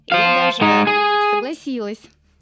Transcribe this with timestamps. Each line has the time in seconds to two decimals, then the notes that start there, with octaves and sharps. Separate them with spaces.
0.12 C5 F5
0.61 G#3 D#4
0.87 G#4